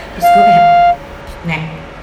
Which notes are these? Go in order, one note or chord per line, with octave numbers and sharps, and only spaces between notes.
F5